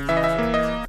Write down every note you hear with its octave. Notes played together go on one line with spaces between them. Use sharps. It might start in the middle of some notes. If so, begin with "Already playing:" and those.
Already playing: C#3
E3 E5
D#5
E5
A#3
D#5